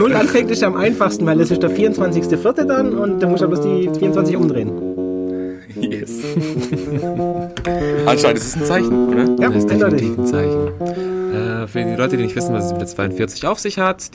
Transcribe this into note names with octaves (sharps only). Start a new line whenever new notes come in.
G#2
F#2
F2
F#2
F#2
F#2
G#2
G#2
A#2
F#2
F#2
G#2
F#2
F2
F#2
G#2
A#2
F#3
F3
D#3
D3
D#3
D#3
D#3
B2
F#2
F2
F#2
F#2
G#2
A#2
D3
D#3
B2
F#2
D3
F3
F3
F3
F3
D3
D3
A#2
B2
B2
B2
B2
G#2
G#2
G#2
A#2
B2
D3
F3
F#3
F3
F#3
F3
F#2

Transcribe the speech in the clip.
0 anfängt, ist ja am einfachsten, weil es ist der 24.04. dann und du musst ja bloß die 24 umdrehen. Yes. Anscheinend ist es ein Zeichen, oder? Ja, das ist eindeutig. definitiv ein Zeichen. Äh, für die Leute, die nicht wissen, was es mit der 42 auf sich hat,